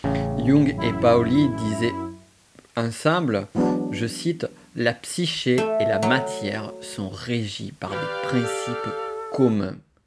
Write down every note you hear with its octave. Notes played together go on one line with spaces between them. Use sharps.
A1 C#3
F#2 E4
E3 F#3 G#3 B3 D4
A3
F#3
G4 B4 D5 F5
A4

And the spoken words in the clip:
Jung et Pauli disaient ensemble je cite, La psyché et la matière sont régies par des principes communs,